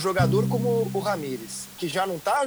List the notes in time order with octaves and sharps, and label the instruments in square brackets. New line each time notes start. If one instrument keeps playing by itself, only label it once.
[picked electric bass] C3 G3